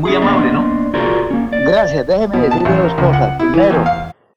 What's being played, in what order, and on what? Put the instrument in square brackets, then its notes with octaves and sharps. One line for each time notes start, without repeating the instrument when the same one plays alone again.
[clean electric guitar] C#4 E4 G#4
A#3 B3 D4 C5 D5 D#5
F4 F#4 G#4 A#4 C5 D5
A#3 C#4
D5
[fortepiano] B2
A5
A1
A#4
C#2
F#5
E4
E3
E2
F5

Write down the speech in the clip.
Muy amable, ¿no? Gracias. Déjeme decirle dos cosas. Primero,